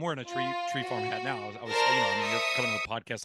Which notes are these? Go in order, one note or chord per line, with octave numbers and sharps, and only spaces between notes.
F4
F#4
A#4 C5 D5 A5 A#5 A#6
E5 D#6 C#7